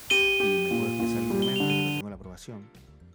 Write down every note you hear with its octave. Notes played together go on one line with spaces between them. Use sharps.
G4 D#7 G7
G4
A#2
A#2
G3
G7
D3 F7
D#7 G7